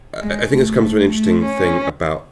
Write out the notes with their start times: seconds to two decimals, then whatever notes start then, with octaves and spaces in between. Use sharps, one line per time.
0.21 G#3
0.52 A3
1.13 A3
1.45 C#4